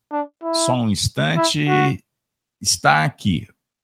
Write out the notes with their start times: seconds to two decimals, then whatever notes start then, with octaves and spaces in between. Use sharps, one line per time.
0.12 D4
0.43 E4
1.37 E4
1.68 F#4